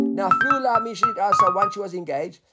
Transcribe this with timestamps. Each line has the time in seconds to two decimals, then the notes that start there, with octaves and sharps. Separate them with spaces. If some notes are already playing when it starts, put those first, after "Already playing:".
Already playing: A#3 C#4 G4
0.31 E6
0.41 G6
0.50 E6
0.75 E6
1.03 E6
1.32 D#6
1.40 C#6
1.47 D#6
1.62 D#6